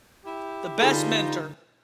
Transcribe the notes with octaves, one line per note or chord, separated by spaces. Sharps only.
E4 G4
D3 G3 D#4 F4 G#4 A4 B4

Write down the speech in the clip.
the best mentor,